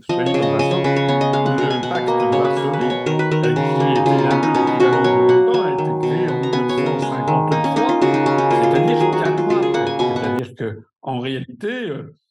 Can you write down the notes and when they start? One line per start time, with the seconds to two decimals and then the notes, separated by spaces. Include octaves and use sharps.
0.09 F3 D#5
0.26 C#5
0.34 C#3
0.42 D#5
0.59 C#3 D#5
0.71 C#5
0.84 C#3 B4
0.96 C#5
1.08 B3 C#5
1.21 D#5
1.33 G#3 F5
1.46 F#5
1.58 B2 A#5
1.70 G#5
1.83 B2 F#5
1.95 F5
2.07 A#3 D#5
2.20 D#5
2.32 C#3 C#5
2.45 B4
2.57 A#3 C#5
2.73 B4
2.81 B2
2.90 C#5
3.06 D#3 A#4
3.19 B4
3.31 D#3 A#4
3.43 F#4
3.56 C#3
3.80 A#3
3.95 D#4
4.06 C#3 F4
4.18 D#4
4.31 B3 C#4
4.43 D#4
4.54 B2 C#4
4.67 B3
4.80 B2 F#4
4.93 A#4
5.04 F#3 C#5
5.29 A#3 F#5
5.54 F#3 G#5
5.78 D#3
6.03 B2
6.28 B3
6.43 A#5
6.53 B3 G#5
6.69 C#5
6.78 C#3
6.86 A#4
7.02 G#3
7.28 D#3
7.52 A#3 D#4
7.64 C#4
7.76 A#3 D#4
7.89 F4
8.01 C#3 F#4
8.14 D#4
8.26 C#3 C#4
8.38 D#4
8.51 A#3 F4
8.63 F4
8.75 D#3 G#4
8.88 A#4
9.00 F#3 G#4
9.13 F#4
9.25 F#3 F#4
9.37 F4
9.50 C#3 F4
9.62 G#4
9.74 A#3 F#5
9.87 G#5
9.99 B2 G#5
10.16 F#5
10.24 B3